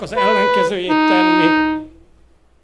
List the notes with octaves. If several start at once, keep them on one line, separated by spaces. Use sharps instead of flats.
B4
D#4